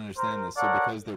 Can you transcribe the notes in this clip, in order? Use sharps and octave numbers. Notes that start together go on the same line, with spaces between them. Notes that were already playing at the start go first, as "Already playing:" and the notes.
A#4 C5
A4 A#4 C#5 D5 F#5